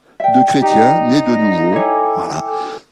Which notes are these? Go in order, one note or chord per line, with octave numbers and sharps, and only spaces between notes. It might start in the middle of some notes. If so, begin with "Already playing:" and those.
D5 E5 G5
D#4 G4
A#6
E4 A4 C#5 G5 G#5 D6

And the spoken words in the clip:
de chrétiens nés de nouveau, voilà,